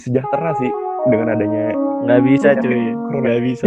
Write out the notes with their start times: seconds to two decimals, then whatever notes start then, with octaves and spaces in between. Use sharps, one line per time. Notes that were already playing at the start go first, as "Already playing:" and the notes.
0.24 G#4
0.49 G#4
0.74 F#4
0.99 D#4
1.74 C#4
2.42 G#3
2.48 A#3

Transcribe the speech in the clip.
sejahtera sih dengan adanya Nggak bisa cuy. Nggak bisa.